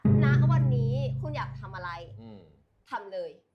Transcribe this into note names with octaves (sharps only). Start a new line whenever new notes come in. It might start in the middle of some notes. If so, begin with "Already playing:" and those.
G#1 G#2 C3 G#3